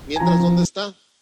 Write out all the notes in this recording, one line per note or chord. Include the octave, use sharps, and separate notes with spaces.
G#5
F3 A#5
F3